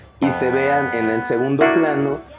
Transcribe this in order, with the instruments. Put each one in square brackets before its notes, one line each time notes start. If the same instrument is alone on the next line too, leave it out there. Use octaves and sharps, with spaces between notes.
[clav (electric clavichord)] F2 [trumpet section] B3
[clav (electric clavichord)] A#3 D4 A4 [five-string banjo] E4 [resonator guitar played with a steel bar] F#4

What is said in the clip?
y se vean en el segundo plano